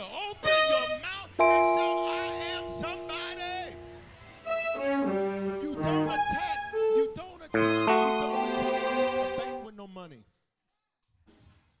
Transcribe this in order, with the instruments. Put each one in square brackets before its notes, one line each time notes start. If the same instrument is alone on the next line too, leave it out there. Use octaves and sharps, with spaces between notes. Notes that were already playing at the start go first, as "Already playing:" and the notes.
[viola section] D#5
[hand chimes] F4 A#4 E5 G#5 C6 D7
[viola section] E5
C#4
G3
D#3
G#5
A4
[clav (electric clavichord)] A2 [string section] C6 D#6
[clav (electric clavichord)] A3 F#4
[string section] B3 G4 C5